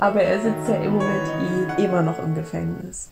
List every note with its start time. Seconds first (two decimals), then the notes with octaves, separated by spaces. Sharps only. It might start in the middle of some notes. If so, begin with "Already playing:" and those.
0.03 A3 E5
0.24 F#3
0.44 D#3
0.65 D#3
0.87 B3
1.00 C#5
1.06 E3
1.28 D#4
1.48 C#3
1.69 C#4 F#5
1.90 A3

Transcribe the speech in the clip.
Aber er sitzt ja im Moment eh immer noch im Gefängnis.